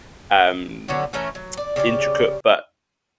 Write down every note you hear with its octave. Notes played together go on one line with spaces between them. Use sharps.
D3 F#3 B3 C#4
E3 A3 C#4 A#4
F#3
D5
C#3 G4 G#4 D5